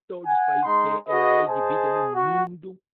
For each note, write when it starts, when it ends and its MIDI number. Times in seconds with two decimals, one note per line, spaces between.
0.26 0.63 78
0.26 0.63 80
0.64 0.94 56
0.64 0.94 63
0.64 0.94 84
1.08 1.41 66
1.08 1.41 68
1.08 1.41 71
1.08 1.41 75
1.48 2.07 68
1.48 2.07 72
1.48 2.07 75
1.48 2.07 80
1.48 2.07 81
2.14 2.42 66